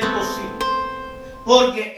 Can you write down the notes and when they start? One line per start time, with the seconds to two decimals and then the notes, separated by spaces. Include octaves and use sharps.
0.01 A3 B3 C4
0.61 C5